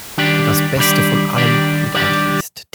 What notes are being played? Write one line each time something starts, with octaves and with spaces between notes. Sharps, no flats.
D#3 G3 D4 G4 D5
D#3 G3 D4 G4 D5
D#3 G3 D4 G4 D5
D#3 G3 D4 G4 D5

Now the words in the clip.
Und das Beste von allem mit einschließt.